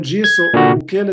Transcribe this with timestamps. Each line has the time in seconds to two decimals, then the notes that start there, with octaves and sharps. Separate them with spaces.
0.24 G#6
0.54 A#2 D3 F#4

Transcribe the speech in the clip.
disso, o Bukele